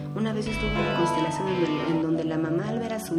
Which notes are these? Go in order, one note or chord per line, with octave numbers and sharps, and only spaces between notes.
G#1 E4
G3 F4 A4 B4 D#5 B5
D#4
C3
A#4